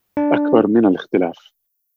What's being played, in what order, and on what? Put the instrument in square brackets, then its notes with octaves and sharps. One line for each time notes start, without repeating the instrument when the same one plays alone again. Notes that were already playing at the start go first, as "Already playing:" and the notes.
[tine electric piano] D4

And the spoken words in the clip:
أكبر من الاختلاف.